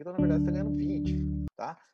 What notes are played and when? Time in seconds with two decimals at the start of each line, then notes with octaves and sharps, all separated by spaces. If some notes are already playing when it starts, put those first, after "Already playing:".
0.18 D2 D3 F#3 D4
1.05 D2 D3 F#3